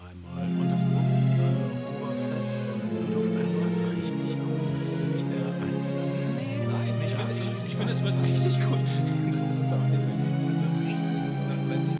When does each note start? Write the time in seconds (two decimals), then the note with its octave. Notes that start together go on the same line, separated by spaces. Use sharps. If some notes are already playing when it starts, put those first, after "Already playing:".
0.21 C3 F3 G#3 F5
0.81 E5
1.41 B2 G#3 C#5
2.02 C5
2.33 B4
2.63 A2 F3 G#3 A4
3.25 A#4
3.85 C#3 E3 G#3
4.45 B4
5.05 C#3 F3 G#3 C5
5.67 C#5
6.27 A#2 G3 D5
6.58 D#5
7.49 C3 F3 G#3
8.09 F5
8.70 C3 D#3 G#3
9.91 C#3 E3 G#3 F#5
10.53 G5
11.13 C#3 E3 G3 G5